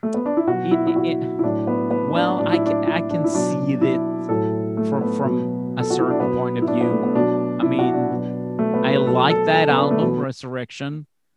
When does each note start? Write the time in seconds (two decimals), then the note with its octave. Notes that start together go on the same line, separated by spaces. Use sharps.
0.03 A3
0.14 B3
0.26 D4
0.37 E4
0.48 B2 F#3 F#4
0.71 E4
0.87 E4
0.96 F#4
1.39 E4
1.43 A2 F#3 D4
1.67 B3
1.91 B3
2.15 D4
2.38 A2 F#3 D4
2.52 E4
2.66 D4
2.87 E4
3.10 D4
3.24 E4
3.33 B2 F#3 D4
3.81 E4
4.29 A2 F#3 A4
4.77 A3
5.01 B3
5.25 B2 F#3
5.80 A4
5.90 F#4
6.00 E4
6.10 D4
6.20 B2 F#3 B3
6.62 E4
6.68 D4
6.81 B3
6.91 A3
7.03 B3
7.15 B2 F#3 D4
7.62 E4
7.79 F#4
7.94 D4
8.11 B2 F#3
8.59 A3
8.74 B3
8.90 B4
9.06 B2 F#3 A4
9.30 A4
9.54 A4
9.69 B3
9.77 D4
9.91 A3
10.01 B2 F#3 B3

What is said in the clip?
it, it, it- well, I can I can see that from from a certain point of view. I mean, I like that album, Resurrection,